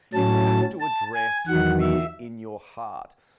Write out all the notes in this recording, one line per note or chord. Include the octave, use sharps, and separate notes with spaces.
A2 F#3 C#4 A5
A5
G#5
E2 D#3 F#3 F#5
E5